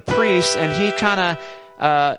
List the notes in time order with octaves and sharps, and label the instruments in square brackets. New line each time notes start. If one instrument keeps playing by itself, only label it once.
[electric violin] G4 E5 [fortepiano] B4